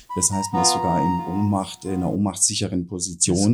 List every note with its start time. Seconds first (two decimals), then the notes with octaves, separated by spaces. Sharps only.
0.10 B5
0.32 A#5
0.53 B3 F4 A#5
1.18 B3 F4
1.85 B3 F4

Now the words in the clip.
Das heißt, man ist sogar in Ohnmacht, in einer ohnmachtssicheren Position.